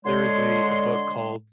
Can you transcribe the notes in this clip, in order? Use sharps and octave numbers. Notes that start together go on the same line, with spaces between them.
D3 G#3 C#5 C6